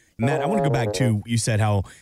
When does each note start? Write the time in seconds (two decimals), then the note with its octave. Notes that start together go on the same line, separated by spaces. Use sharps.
0.22 C#3
0.30 D#3
0.37 C#3
0.53 C#3
0.69 A#2
0.85 G#2
0.93 F#2
1.00 G#2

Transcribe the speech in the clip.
Matt, I want to go back to you said how